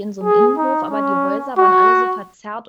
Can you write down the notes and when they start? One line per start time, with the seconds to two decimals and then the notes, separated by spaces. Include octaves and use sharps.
0.24 G#4
0.57 D#4
0.91 C#4
1.58 F#4